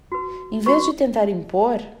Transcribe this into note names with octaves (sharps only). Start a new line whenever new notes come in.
F#4 B4
F#4 B4 C#6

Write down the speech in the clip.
Em vez de tentar impor,